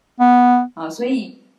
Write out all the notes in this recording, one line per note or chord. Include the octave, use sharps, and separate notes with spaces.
B3